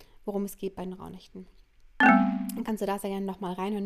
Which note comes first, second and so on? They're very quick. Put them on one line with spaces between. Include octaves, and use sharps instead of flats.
C4 A3 B3 G3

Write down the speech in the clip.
worum es geht bei den Rauhnächten. Kannst du da sehr gerne nochmal reinhören.